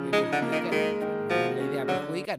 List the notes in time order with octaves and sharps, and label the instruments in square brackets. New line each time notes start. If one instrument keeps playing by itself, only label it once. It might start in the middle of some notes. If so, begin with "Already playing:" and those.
Already playing: [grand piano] C#3 F3
[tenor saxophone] G#3 [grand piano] D#4
[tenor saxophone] D3
[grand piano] A#3
[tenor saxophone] D#3
[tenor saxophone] D#3 [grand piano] G#3
[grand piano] D#3
[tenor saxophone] F3 [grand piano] F#4
[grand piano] C#4
[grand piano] D3 [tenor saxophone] F#3